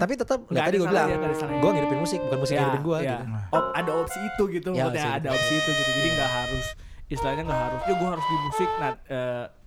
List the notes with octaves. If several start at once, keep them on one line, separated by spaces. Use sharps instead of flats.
D#3
D4
C5
F#2 C5 C6 E6
F#4 A4
F5 F#5
D#5
A#4
D#4
F5
B5
A4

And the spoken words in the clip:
Tapi tetap Nggak nggak ada tadi gue bilang. Gue ngidupin musik, bukan musik yang ngidupin gue ya. gitu. Op- ada opsi itu gitu Ya, maksudnya ada opsi itu gitu jadi nggak harus istilahnya nggak harus ya gue harus di musik nah eh,